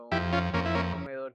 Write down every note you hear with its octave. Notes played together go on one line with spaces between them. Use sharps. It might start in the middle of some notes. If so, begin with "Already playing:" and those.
F2 E4 G4
C#4 F4
F2 A#3 C#4
E4
A#3 C#4